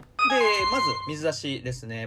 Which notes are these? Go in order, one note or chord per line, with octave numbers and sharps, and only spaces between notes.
D#6
G#5
C6